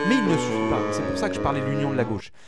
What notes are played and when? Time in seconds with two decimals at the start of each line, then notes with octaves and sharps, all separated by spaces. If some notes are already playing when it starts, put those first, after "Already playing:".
Already playing: D3
0.27 B2
0.50 A2
0.75 G#2
0.99 F#2
1.35 G#2
1.71 G#2
2.01 B2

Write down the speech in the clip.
Mais il ne suffit pas. Et c'est pour ça que je parlais de l'union de la gauche.